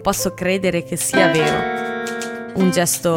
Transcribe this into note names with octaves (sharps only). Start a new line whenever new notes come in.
C4 E4 G5
A3 A#3 F#4
C4